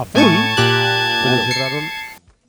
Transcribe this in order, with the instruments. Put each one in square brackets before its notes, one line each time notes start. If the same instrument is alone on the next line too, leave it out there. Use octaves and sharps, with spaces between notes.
[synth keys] A2 G#5 C#6 [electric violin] A5 G#6
[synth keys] A#2 G4 F#6
C7 C#7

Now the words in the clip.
a full, Claro. pero cerraron